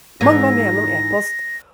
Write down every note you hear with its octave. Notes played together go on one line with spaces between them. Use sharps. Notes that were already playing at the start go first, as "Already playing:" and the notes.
G#2 E3 A#6